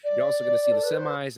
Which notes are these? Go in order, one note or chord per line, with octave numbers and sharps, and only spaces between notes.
D5
A4
B4
C5